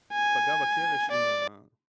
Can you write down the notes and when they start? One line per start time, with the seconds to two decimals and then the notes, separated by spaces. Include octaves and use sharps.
0.13 G#5
1.11 D5